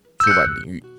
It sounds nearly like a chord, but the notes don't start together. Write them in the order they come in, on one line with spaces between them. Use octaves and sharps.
E6 G6 C#7 F#6